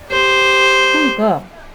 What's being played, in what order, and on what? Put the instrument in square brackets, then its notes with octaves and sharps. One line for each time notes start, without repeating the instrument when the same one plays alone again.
[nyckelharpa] G4 C5